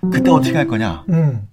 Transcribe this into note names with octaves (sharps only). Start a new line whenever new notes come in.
F#3
C4
C4
C3
E4